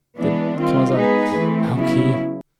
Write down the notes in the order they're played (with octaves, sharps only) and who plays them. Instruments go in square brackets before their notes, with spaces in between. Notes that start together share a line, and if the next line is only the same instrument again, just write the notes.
[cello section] E3 G#3 B3 D4
D#3 G3 C4 F4
G#3 B3 D#4 G#4 B4
E3 A3 C4
C#3 F#3 B3 E4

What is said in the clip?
Da kann man sagen, ja, okay.